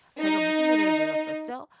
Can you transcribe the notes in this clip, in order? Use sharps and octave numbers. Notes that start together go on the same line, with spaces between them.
D#4